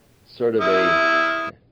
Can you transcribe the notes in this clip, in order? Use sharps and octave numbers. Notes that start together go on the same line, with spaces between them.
E4 D#6 F6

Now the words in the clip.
sort of a,